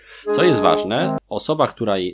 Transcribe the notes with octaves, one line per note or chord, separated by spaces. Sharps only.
G#3 D4 G#4
C3 D#3 G#3 C4